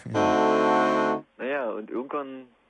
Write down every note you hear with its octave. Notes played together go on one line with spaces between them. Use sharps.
D3 A3 C4 D#4 F#4